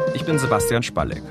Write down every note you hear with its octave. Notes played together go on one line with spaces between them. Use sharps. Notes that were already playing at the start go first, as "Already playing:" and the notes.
Already playing: C5
A#4